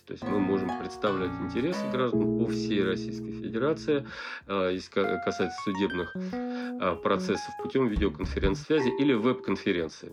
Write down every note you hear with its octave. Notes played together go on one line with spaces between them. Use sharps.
A1 A2 B3 C4 C#5
A#3 F#4 G#5
C2 D4 F#4 G4 C#6 F#6
A#1 F2 C#4
G#3 A4 B4 C#5 D#5
C2 B2 A3 E4 G#4
F5
F#5
C#6
A#5
G6
F#3
B3
G#4
F#3
G#5
G#4
D2
C#2
D3
E4 F4 G4 A5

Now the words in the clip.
То есть мы можем представлять интересы граждан по всей Российской Федерации, э, касается судебных процессов путем видеоконференц-связи или веб-конференции.